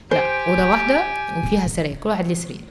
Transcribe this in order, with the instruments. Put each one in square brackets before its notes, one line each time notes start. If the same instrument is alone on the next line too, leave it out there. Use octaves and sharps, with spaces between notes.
[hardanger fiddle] G4 G5 [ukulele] C5 [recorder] G#5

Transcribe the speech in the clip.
لا أوضة واحدة وفيها سراير كل واحد ليه سرير.